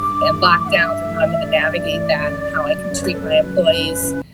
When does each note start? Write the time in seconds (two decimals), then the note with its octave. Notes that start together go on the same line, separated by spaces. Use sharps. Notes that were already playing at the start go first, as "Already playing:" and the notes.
Already playing: G2 D6
0.29 E3 A3
0.65 G2 E5 F#5
1.04 E3 A3
1.41 G2 D5
1.79 E3 A3
2.17 F#2
2.53 C#3 F#3
2.91 F#2 C#5
3.02 B4
3.13 A4
3.23 B4
3.29 C#3 F#3
3.67 F#2
4.05 C#3